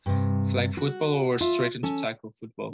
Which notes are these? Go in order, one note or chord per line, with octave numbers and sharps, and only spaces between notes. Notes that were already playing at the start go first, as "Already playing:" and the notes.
G2 C3
F#4
F4 E5
C#4 A4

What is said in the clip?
flag football or straight into tackle football?